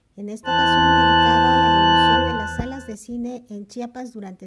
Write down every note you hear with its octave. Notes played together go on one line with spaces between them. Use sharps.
E2 E3 C5 A5 F#6